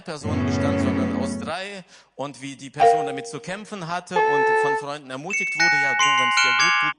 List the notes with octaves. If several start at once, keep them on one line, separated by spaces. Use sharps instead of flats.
F#2 A2 C#3 B3 C#4
A#4 F5 G5
A4
C#7 E7
G#5 F#6 A#6 C#7
C6 C7 D7 F7
C7 F#7
F6 F#6 C#7 D7 E7 G7
D6 G#6 C#7 F7